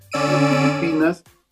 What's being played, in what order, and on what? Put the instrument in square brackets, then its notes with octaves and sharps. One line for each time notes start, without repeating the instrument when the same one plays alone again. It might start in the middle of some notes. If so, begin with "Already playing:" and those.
[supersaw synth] D3 C#4 D5 E6 D7 D#7